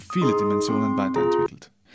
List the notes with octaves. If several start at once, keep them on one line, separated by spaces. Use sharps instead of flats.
D#6
D#4 G#4 C6
C4 C6
F4 G#4 A#5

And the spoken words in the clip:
viele Dimensionen weiterentwickelt.